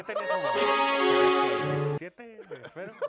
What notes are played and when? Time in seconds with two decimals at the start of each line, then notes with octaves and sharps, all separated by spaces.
0.21 C#5 A#5
0.55 C#4 G#4
0.99 F#4
1.58 D3